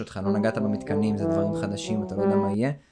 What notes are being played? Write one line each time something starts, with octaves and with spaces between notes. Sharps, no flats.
G3
C3
D3
E3
F#3
G3